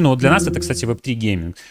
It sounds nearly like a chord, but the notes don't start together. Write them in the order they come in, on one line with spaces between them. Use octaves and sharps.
E3 F3 E2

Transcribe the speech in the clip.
Но вот для нас это, кстати, Web3 гейминг.